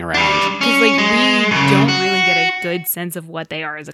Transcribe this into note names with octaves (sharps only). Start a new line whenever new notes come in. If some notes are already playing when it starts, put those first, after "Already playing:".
G3 D4
C#4
G#3
F#2 C#3
F#4